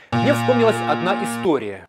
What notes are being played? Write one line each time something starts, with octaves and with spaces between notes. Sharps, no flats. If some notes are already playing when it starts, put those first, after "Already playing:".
A#2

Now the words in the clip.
мне вспомнилась одна история.